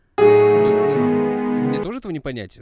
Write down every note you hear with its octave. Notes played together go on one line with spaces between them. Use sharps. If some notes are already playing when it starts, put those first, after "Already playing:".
A2 F#3 A3 D#4 F#4 G#4
D#3 G#3 B3